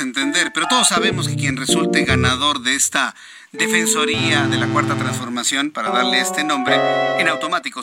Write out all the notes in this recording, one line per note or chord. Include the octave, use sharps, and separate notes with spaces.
E4 A5
F5 F#5 G#5 A5 D#6 F6
G#3 A3 B3 F4 A4
A#2 D3
F3 F#3 A#3 D4 F4
F2 B2 F#3 A4 D6
A3 A4
B3 A4
A2 C3 E4
F#3 G3 F#4
C#3 C4 D#5 E5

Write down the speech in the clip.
entender, pero todos sabemos que quien resulte ganador de esta Defensoría de la Cuarta Transformación, para darle este nombre, en automático